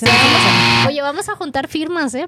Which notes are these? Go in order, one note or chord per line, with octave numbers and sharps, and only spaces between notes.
A#2 F#4